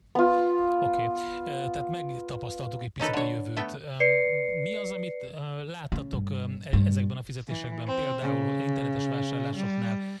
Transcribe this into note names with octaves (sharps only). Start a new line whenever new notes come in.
B3 F4
C#4 D#4 A4 B4
D3 C#5
A3 B3 E5 G5
B4 D5 C7 C#7
C#3
G1
G2
E3
C4
C#3
G3